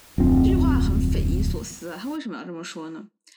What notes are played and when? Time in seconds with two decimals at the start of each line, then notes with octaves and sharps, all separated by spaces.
0.18 D1 F2 C4